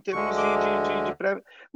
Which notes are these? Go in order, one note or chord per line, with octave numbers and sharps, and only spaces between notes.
D2 D3 G#3 C#6
D6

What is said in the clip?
termos de, de, de, de, pré,